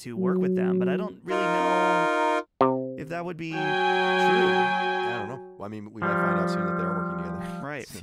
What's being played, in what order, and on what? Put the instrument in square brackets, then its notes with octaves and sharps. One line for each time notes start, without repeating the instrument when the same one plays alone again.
[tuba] F#3
[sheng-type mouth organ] D#4 F4 A#4
[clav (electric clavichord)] C3
[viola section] F#3 G5 G#5
[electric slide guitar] F3 G3